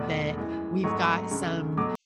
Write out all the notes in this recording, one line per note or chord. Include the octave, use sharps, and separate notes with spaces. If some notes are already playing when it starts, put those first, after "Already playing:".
Already playing: E1 E2 B2 A3 D5
F#2 E3 G#3
G#1 G#2 F#3 A3 C#6
D2 C#3 G#3
B2 F#3 A3 D6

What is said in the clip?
that we've got some,